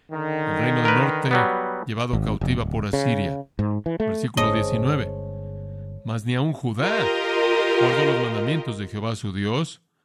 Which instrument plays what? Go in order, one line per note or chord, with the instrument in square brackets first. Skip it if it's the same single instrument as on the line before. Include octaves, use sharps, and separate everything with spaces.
[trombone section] D3 D#3
[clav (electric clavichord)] A#4 B4
F#3 G3 B3
[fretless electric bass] G#1
F1
D1
C#3
G#2
E3
A3
[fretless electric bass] G1 C#4 [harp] G#3 G#4 C5 [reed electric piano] C#5 A5 [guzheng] D#5
[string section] F4 G4 A#4 D#5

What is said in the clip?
el reino del norte llevado cautiva por Asiria. Versículo 19. Mas ni aun Judá guardó los mandamientos de Jehová su Dios,